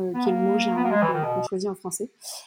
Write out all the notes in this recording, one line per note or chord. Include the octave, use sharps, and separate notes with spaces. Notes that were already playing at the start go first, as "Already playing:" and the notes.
B3
A#3
B3
A#3
G#3
E3
D#3
B2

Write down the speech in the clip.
qui est le mot généralement qu'on choisit en français.